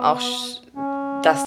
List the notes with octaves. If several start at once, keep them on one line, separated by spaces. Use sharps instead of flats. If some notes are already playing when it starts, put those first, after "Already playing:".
Already playing: B3
C#4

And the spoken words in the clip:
auch, dass